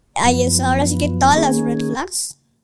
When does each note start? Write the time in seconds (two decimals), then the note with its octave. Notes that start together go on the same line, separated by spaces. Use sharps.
0.24 F#2 F3 B3
1.33 D#3 A#3 C#4 G#4